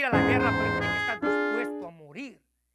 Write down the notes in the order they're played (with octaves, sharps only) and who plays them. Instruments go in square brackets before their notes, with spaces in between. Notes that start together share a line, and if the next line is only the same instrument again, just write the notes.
[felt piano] A1 E2 G#2 [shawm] G#4
[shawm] C5
G#4
[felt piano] D4 G#4 [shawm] F4